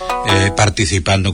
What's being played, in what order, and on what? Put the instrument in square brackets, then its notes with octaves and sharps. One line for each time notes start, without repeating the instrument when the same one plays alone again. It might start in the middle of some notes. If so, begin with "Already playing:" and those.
Already playing: [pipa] F#3
B3
E3 E4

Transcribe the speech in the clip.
eh, participando